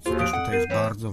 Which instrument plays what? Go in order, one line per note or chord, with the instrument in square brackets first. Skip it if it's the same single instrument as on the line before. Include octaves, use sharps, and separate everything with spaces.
[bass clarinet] D#2 [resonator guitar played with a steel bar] F4 [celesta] F#4 G#4 C5
[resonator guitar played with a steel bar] F3 [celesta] D#6 F#6 D7
[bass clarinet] F2 [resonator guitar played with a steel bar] F#5
[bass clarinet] B3 [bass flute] A#4 [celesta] G6 C7 D#7
[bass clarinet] E3 [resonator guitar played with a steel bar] B3 C4 [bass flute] C#5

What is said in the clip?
co też tutaj jest bardzo